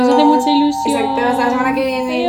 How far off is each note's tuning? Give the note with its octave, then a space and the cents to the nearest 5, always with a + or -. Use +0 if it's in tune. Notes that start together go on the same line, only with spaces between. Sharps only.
G5 +0 A#5 -30